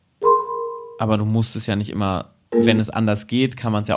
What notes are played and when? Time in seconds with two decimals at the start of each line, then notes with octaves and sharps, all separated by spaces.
0.22 G#4 A#4 B5 C6
2.52 A3 A#3 F4 A4 A#4